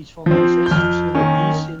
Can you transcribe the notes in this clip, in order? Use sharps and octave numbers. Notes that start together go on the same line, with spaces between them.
F3 C4
G6
F2 F6
D#3 A#3 C#4